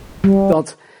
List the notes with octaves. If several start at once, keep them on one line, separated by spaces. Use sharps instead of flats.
G3